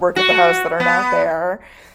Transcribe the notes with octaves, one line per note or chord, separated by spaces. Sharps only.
F#4
B3